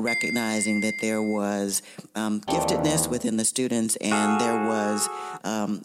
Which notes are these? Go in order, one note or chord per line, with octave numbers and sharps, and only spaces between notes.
C7
D#2 E3 G3 A3 C4
F#4 G#4 A4 F5